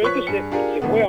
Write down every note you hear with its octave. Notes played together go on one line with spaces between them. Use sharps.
F3 B4 C#5 C#6 F#6 B6
G2 G#4 C#7
D4 F4 G4 G#4 A#4 D5
A1 D3 A3 B3